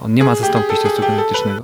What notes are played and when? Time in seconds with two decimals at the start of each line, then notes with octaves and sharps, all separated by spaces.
0.21 G#4
0.43 G4
0.56 G#4
0.70 A4
0.85 G#4
1.02 G4
1.18 A4
1.34 B4